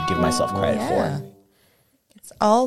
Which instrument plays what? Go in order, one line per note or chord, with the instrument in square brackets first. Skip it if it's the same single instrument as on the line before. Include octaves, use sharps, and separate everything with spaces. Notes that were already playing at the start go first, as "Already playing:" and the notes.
Already playing: [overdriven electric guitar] F#4
[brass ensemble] B1 B2
G2
G2